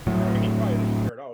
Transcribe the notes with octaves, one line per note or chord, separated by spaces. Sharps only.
A2 F#3